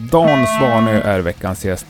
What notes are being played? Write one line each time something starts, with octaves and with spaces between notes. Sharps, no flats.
A3 E5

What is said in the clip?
Dan Svanö är veckans gäst.